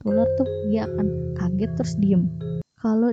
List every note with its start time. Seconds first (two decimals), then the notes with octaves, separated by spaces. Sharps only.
0.07 F#2 D#3 C5
0.46 G#4
0.85 E2 C3 E3 F#4
1.63 A2 E3
2.40 C3 E3 G#4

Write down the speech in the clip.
ular tuh dia akan kaget terus diem. Kalau